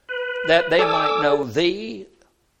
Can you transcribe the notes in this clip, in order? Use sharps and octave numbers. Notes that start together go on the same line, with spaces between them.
B4
A4 D5 G#5 D6 E6